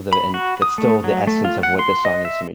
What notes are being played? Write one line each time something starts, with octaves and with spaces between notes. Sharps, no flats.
B5
F#4
D#6
A3
F#3
A3
F4
F#5
C6
D#5
E5